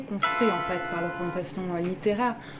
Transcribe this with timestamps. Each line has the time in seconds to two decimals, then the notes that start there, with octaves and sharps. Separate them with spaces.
0.23 F4 A4 B4 E5